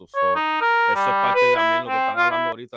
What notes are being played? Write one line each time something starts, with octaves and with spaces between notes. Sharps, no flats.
C#5
D#4
A#4
G3
B4
E4
C4
F4
E4